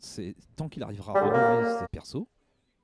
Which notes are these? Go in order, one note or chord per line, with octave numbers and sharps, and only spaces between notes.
G3
D3
F#2
A#3